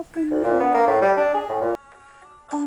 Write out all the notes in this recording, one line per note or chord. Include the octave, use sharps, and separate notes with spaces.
D2
A#2
B3
A#3
A2
G3
D4
G#4
A2
A#2